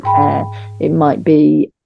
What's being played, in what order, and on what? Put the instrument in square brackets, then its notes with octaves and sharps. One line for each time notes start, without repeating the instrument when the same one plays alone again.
[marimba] G#2 G5 B5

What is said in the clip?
care it might be